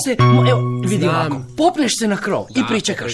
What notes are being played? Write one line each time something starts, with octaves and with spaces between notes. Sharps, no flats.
B2 C#6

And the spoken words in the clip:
se, mo- evo, vidi Znam. ovako, popneš se na krov i Da, pričekaš